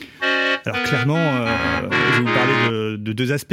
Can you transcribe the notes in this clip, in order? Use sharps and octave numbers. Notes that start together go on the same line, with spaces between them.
C#4 F#4 C5 D5 D#5
B3 A#4 B4
C#4
E2 C#4 G#5
B2 D3 D4 E4 F#4 A#4
A#2 G#3 D#4 F4 G#4